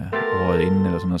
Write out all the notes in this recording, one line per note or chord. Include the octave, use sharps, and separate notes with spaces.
A3 B3 F#4 G4 A4 A#4 C6 A6